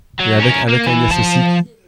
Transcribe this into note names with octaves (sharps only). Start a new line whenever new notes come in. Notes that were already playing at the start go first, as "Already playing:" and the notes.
F#3
C#4 A#4
A#3
E3
F3 A5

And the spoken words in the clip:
et avec, avec Agnès aussi.